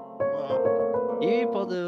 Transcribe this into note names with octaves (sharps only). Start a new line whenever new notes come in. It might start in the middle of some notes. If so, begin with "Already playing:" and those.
Already playing: C#3 F#3 A3 C4
C#5
A#2 F#3 A3 C4 C5
C#5
C#5
B4
A#2 G3 A#3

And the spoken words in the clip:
No, I po,